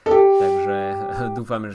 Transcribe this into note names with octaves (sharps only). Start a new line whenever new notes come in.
A4
G4